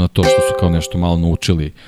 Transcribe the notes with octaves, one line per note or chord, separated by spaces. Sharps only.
G4 C5 G5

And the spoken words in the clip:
na to što su kao nešto malo naučili